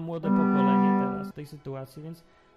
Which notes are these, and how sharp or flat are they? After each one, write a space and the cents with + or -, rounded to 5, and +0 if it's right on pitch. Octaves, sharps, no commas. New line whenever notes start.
G3 +0 B3 +0